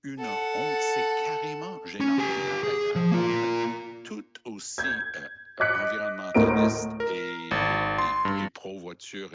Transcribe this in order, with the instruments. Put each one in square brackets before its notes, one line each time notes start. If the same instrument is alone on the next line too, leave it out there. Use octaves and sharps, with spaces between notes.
[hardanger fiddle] A4 F#5
[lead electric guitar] C#4
G4 G#5
G#4
F3
A#3 F4
[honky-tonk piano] G6 G#6
D#5 D6 F#6 B6 C#7
D2 A2 A#4 D#5 D7
[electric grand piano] A#4
G#1
C6
G2